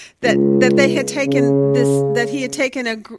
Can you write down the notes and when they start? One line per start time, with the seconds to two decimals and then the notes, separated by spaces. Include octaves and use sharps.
0.23 C#2
1.25 C#3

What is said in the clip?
that, that they had taken this, that he had taken a,